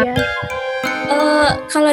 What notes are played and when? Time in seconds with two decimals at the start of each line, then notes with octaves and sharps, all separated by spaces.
0.16 B4 D5 F5 G#5 G6
0.50 C5 G5 D7
0.84 C4 D#4 A4 C5 E6 F#6 C#7
1.20 C#5 D#6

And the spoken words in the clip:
iya. Uh, kalau